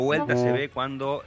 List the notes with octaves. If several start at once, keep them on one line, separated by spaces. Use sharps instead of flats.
A2
D4
B2